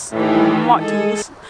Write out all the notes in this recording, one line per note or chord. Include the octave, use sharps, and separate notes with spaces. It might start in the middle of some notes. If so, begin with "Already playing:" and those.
A2 D#3 E3 G4
G#3 G#4 A4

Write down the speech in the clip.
mọi thứ